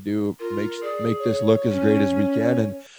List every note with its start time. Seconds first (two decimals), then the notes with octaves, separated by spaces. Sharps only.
0.40 F4 A#4
0.82 G#4 D5
1.19 C#5
1.71 C#4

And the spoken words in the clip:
do make make this look as great as we can. And